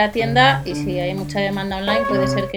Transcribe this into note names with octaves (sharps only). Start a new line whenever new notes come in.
C#3
D3
C#5
C3